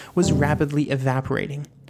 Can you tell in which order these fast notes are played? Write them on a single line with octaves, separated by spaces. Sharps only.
G3 F2 B2